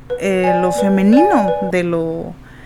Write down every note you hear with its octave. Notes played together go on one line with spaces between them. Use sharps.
B4
D5 G#5
B4
D5 G#5
B4